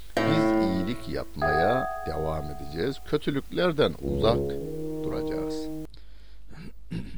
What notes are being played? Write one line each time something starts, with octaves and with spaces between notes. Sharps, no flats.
A2
G#4 E5 F#5 G5 D#6 G#6
C#2
D#3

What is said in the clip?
Biz iyilik yapmaya devam edeceğiz. Kötülüklerden uzak duracağız.